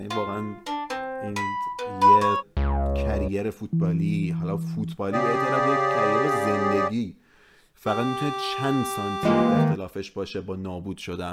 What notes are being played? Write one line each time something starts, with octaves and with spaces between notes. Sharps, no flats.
F4
D4
C4
B5
B3
B4
C#5
C#2
E3
C#3 G4 G#4 D5
G4
E3 G#3 A#3 F4
D#3